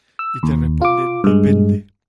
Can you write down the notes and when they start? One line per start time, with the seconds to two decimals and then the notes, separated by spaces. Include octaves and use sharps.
0.19 E6
0.43 D#2
0.82 F4 D6
1.24 G2 G#3